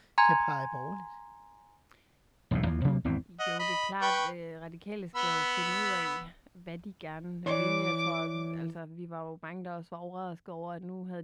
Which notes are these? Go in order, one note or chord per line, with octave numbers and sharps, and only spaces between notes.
G#5 A#5 C6 G#6
E1 B1 A2
D#2 E3 F3
D2 C3 F#3 A#3
G#1 E2 E3 C4
D#5 F#5
D#5 B5
B4 G5 C#6
B3 B5 E6
E3 C#5 D5 D6